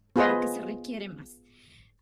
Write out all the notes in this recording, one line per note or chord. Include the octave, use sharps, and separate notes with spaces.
B3 F4 G#4 B4 C5 D#5